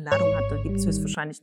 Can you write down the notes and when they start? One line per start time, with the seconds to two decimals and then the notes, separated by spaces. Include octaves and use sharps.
0.12 G#2 C#5
0.31 G#1
0.50 G#1
0.69 G3
0.88 D#3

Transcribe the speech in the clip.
Ladung hat, dann gibt es höchstwahrscheinlich